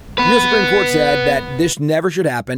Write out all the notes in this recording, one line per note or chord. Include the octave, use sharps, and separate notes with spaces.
B3 B4